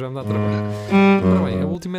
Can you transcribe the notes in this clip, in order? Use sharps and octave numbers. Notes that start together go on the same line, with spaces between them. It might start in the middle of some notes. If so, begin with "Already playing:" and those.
G#2
G3
F#2